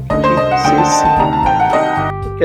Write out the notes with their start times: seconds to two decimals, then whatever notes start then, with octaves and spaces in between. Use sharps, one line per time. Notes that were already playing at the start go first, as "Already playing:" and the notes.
0.10 F#1 F#2 D3 D#5
0.24 C5
0.37 D#5
0.51 F#5
0.64 F#1 F#2 D3 G5
0.78 A5
0.92 A5
1.05 A5
1.18 C2 C3 D#3 A#5
1.33 A5
1.46 G5
1.60 F#5
1.73 C2 C3 D#3 D#5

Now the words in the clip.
que tinha que ser sim. Porque